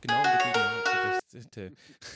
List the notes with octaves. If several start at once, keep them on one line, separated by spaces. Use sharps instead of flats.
G#4
F#4
C#5
A#4
F#4